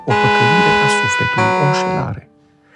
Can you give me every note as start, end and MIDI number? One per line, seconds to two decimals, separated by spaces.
0.11 1.02 56
0.11 1.86 71
1.38 2.03 54